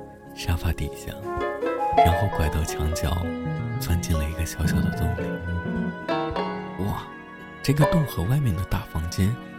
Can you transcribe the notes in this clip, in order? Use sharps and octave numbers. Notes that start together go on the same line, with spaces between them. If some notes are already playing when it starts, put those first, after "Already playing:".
F4
G#4 D5
E4 B4 C5
G#5
A4 E5 F5
D5
B4
A4
F#4
D5
F2
B3
D#3
A#2
C3
F3
C#5
G#2 D3 F3 G3 A3
A#2 A4 F5
F3 C#4 A4 B4 C5 D5
F2
F3 F#3 A3 A#3
D#3 E4
F#3 G#4
G#3 D5 B5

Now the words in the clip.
沙发底下，然后拐到墙角，钻进了一个小小的洞里。哇，这个洞和外面的大房间